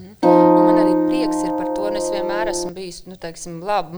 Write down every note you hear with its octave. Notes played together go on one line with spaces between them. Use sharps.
F3 D#4